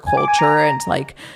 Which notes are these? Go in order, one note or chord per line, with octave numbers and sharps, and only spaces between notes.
G#5
D6
G#5
A#5